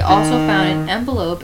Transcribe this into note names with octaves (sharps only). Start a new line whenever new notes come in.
D#3